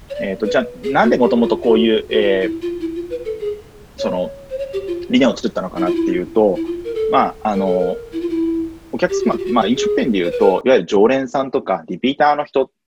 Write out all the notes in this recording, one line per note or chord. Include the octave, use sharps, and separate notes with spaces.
C#5
D5
B4
G#4
F#4
G4
F4
F#4
F#4
F4
E4
F4
E4
F4
B4
A4
G#4
C#5
C5
C#5
G4
F4
E4
F4
E4
E4
F4
A#4
A4
A#4
A4
A#4
E4
F4
E4
G4
F#4
F4
G4
F#4
G4
G#4
C5
B4
A#4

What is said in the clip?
えっ、ー、と、じゃあ、なんでもともとこういう、えー、その、理念を作ったのかなっていうと、まあ、あのお客様、まあ、飲食店で言うと、いわゆる常連さんとかリピーターの人っ